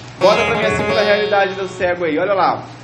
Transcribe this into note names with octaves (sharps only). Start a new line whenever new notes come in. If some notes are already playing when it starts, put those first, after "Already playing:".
F#3
G#3
G#3
F#3
G#3
F#3